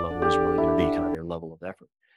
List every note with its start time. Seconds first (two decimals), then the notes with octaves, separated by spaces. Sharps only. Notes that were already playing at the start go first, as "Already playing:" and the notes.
Already playing: D5
0.11 D3
0.22 G4
0.34 D3
0.58 D4 E4
0.81 D3